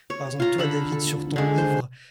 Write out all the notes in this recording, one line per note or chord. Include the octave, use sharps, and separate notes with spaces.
C#5
F4 A#5
D3 A4 B5
A4
D3 G#3
C5